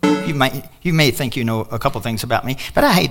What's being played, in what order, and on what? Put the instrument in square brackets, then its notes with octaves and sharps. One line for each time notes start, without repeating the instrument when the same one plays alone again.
[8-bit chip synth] F#3 D4 A4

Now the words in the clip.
You, might, you may think you know a couple things about me, but I hate